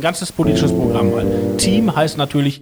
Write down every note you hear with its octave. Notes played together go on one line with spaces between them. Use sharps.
F2 A2
G2 A#2
G2 A#2
G2 A#2